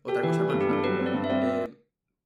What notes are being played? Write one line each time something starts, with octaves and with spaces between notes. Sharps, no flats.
G4 A4
E3 B4
G3
G2 A4
G4
G2 A4
F#3 B4
C4
D5
G2
E5
C4 D5